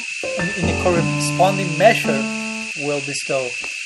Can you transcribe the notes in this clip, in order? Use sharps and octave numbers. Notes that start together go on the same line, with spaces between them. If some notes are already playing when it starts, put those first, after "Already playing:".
C5
A6
F1
D3
A3